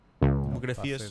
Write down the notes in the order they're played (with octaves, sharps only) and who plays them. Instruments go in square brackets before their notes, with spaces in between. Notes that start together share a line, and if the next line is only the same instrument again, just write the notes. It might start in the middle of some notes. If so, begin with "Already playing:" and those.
[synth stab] C#2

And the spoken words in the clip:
Demografias?